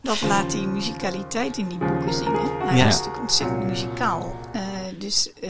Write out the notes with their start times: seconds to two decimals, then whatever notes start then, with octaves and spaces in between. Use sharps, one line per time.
0.22 D#2 C#3 F3 C5
1.01 C5
1.81 D#2 C#3 F3 G#4
2.08 A#4
2.27 A#4
2.34 G#4
2.61 F#4
3.40 C2 A#2 F#3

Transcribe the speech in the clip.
Dat laat die muzikaliteit in die boeken zien. Hè? Hij ja. is natuurlijk ontzettend muzikaal. Uh, dus